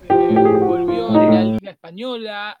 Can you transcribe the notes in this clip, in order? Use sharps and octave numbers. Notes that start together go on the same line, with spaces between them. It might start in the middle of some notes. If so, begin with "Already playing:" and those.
F3 G4
A2
G4
G#4
F3
G4
F#4
F3
F3 F4
A2
D#4
A2